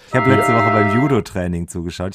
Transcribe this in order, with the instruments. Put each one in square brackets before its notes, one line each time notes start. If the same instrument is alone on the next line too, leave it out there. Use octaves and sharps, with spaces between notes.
[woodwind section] D#4 G4 E5 F5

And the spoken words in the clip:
Ich habe letzte Woche beim Judo-Training zugeschaut.